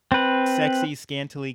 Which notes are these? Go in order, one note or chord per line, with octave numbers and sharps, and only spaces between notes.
C4 B4